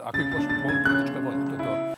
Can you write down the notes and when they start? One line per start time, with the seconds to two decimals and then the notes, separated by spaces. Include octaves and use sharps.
0.13 C#3 A6
0.32 A6
0.38 D4
0.50 A6
0.62 C#3
0.69 G#6
0.85 C#3 F#6
1.10 C#3
1.34 C#3
1.59 E4